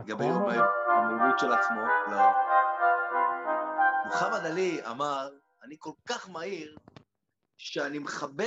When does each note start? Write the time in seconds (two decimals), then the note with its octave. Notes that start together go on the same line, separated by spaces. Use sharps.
0.22 B3 F4 G#4
0.54 F4 B4 D5 F5
0.86 G3 D4 F4
1.18 D#4 G4 D5 F5
1.50 C4 G4 D5 F5
1.83 D#4 G#4 B4
2.15 D4 G4 C5 G5
2.46 F4 C5 D#5 G5
2.79 F4 B4 D5 F5
3.11 G3 C4 F4 B4
3.43 G#3 C4 D#4
3.76 F4 C5 G5
4.07 D#4 B4 F5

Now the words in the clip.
לגבי המהירות, של עצמו? לא. מוחמד עלי אמר, אני כל כך מהיר, שאני מכבה